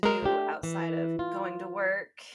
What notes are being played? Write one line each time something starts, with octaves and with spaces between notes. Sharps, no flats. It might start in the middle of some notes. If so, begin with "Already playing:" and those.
G#3 A#4
A3 D4 G4
E3
F4